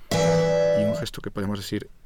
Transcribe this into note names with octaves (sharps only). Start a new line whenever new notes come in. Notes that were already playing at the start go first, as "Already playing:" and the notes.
E3 D5 E5